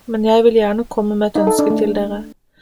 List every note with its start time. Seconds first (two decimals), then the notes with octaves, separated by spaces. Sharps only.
1.35 D#4
1.47 A4
1.59 D4
1.70 A3